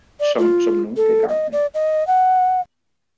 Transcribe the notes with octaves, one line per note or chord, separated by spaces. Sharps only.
D5
F4
A4
D#5
D5
D#5
F#5